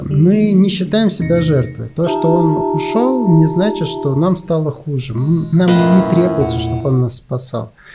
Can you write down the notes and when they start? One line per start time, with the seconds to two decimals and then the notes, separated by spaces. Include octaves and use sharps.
0.06 F2 G3
0.31 D#3 E3 F#3 A3 A#3
0.86 D3
1.20 E2 A2 C3 D#4 A#6 C#7
2.04 D#4 F4 G4 E5 A5 A#5
5.14 B2 G#3
5.68 F#2 A2 F4 B4 D#5
6.39 E2 A#2 F#5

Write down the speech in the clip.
Мы не считаем себя жертвой. То, что он ушел, не значит, что нам стало хуже. Нам не требуется, чтобы он нас спасал.